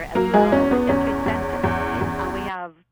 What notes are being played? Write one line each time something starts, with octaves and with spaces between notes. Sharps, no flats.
F#3 A#3 A#4
G#3 G#4
E2 C#4
B3
E2 C#4
E2
E2
E2